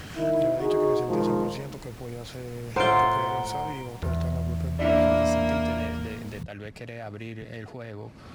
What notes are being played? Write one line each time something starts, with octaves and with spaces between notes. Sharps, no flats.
D#3 E4
D#4 F#4 G#4
D#3 F3 G#3
A2 F4 C5 F#5 A#5 D7 G7
E2
A#3 D4 E4 D5